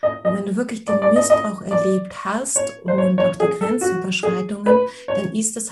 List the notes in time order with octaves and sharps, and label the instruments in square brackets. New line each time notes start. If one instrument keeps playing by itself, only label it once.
[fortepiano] D#5
D#5
D5
D5
D#5
D#5
D5
C#5
C5
C#5
C#5
G#4
A4
F#4
G#4
B4
C#5